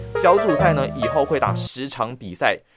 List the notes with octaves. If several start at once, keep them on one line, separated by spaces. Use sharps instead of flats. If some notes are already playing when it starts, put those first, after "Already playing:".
Already playing: B1 A2 F#3 A#4
G#4 A#4
A#4 C5
D5 E5
C#5 D#5
D#2 D#3 G#3 D5 E5
C#5 D#5
A#2 F3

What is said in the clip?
小组赛呢，以后会打十场比赛。